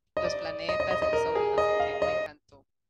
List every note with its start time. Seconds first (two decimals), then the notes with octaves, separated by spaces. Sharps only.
0.17 D#5
0.24 D5
0.69 D#5
0.80 D#5
0.91 D#5
1.02 D#5
1.13 A#4
1.35 G#4
1.58 D#5
1.80 F5
2.02 D#5